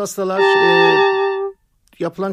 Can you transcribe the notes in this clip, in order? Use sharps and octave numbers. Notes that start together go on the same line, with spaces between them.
G4 A5 A#5